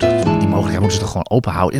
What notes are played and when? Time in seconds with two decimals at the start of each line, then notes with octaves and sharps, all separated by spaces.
0.02 A2 B3 F4 E5
0.25 G#2 E3 G#3 D4 E4 A5
0.81 G#2 A4